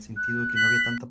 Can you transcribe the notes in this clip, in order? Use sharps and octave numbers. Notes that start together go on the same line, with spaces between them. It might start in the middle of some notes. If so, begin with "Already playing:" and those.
F#6
F#6 B6